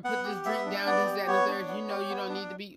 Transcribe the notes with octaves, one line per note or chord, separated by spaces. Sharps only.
B3 F#5
G4
B3 E5
D4
B3 D5
G4
B3 C#5
D4
B3
G4
B3
D4